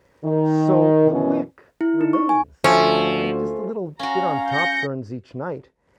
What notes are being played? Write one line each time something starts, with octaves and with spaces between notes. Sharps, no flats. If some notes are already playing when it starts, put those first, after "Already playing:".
D#3
F#2 B2 E3 C#4
E4
D#4
C#6
G#5
D2 F3 A3 C#4
C#4 F#4 F5 A#5
G6 A#6 C#7